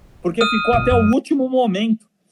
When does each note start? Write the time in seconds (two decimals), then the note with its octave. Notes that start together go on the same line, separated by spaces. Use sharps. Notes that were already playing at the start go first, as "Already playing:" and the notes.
0.41 D#6 F6 D#7
0.73 G1 B2
0.91 F#2